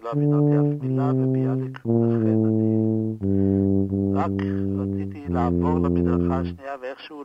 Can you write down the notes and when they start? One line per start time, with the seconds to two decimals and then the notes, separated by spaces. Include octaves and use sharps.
0.13 D3
0.82 C3
1.85 A#2
2.19 A2
3.22 G2
3.90 G2
4.24 G2
5.27 F2